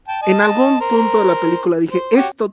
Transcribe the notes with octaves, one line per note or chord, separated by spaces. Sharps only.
G5 A5
D#5 A5
A#4 C5
C5
F#4 G4 C#5